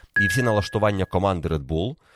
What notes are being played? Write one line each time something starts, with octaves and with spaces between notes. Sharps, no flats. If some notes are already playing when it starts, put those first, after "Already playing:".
G#6